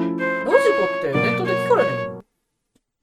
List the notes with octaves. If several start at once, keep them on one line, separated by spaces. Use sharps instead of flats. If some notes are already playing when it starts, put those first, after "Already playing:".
Already playing: F3 A3 C#4 E4
C5
C#5
B2 F#3 A#3 D5
C#5
C#5